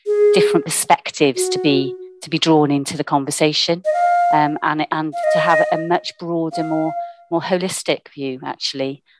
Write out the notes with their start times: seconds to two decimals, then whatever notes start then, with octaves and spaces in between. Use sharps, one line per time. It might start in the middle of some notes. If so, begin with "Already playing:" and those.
0.06 G#4
1.36 F#4
3.85 D#5
3.93 F5
5.14 F5
5.24 D#5
6.52 F5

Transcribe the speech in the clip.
different perspectives to be to be drawn into the conversation, um, and and to have a much broader, more more holistic view, actually,